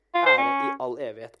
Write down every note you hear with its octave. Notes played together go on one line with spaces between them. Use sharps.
F4
C5
C#4